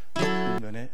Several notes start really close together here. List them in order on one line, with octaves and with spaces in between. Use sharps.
E4 F#3 A4